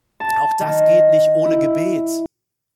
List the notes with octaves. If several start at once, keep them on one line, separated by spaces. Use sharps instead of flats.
A5
D#3
E4